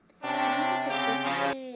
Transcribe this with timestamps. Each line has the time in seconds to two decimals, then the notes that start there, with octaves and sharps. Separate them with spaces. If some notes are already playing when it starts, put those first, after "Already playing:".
0.23 C3 C#4 D4
0.90 C#3 C4 G4
1.23 C#3 F3